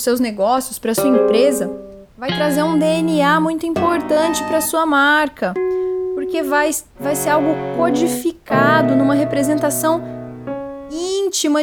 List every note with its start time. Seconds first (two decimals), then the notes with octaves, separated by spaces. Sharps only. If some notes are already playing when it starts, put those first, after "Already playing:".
0.98 G3
1.12 C4 G#4 C5
2.29 F3 G#4
3.76 G2 B3 D#4 F#4 E5
4.22 D#5 A5
5.56 F#4
7.00 C#3 F#3
7.74 B3
8.50 B2 D#3 A3 D#5 E5
10.47 C#4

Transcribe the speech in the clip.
seus negócios, para sua empresa, vai trazer um DNA muito importante para sua marca. porque vai, vai ser algo codificado numa representação íntima